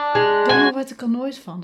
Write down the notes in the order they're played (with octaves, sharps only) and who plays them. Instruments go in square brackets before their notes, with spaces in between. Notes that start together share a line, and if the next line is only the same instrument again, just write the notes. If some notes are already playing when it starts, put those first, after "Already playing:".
Already playing: [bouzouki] D4
G#3
[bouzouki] F#4 [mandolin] G#5